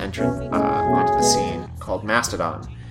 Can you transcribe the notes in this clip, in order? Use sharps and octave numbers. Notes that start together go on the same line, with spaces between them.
B2 A3 C#4
A2 G#3 C#4 G#4
B2 F#3 A3 C#4
B2 G#3 B3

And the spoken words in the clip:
entrant uh, onto the scene called Mastodon.